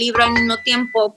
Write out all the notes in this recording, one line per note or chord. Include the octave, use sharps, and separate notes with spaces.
D6
A#5
B6